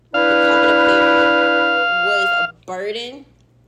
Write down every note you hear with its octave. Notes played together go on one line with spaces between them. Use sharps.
D4 E4 B4 F5